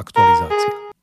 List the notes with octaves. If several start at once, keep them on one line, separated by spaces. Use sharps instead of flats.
A#4
G#4